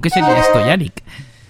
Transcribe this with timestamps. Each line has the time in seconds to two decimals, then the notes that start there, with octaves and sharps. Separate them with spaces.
0.12 F#5
0.20 D#4
0.28 C5
0.36 D#5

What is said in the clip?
¿Qué sería esto, Yannick?